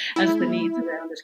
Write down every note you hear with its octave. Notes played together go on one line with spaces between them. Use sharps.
E4